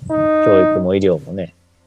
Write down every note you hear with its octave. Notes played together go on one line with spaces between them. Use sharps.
D#4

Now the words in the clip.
教育も医療もね、